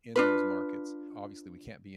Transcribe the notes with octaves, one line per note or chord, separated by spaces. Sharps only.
D4 F4 B4